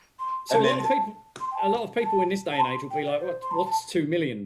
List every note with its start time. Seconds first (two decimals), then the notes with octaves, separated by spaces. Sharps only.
0.19 C6
0.49 A5
0.64 C6
0.79 A5
1.40 C6
1.51 G5
1.55 A5
2.00 A5
2.52 A5
2.60 C6
2.90 G5
3.06 D5
3.20 C5
3.42 C6
3.51 A5
3.66 A5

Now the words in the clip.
so a And lot then- of people, a lot of people in this day and age will be like, "What? What's two million?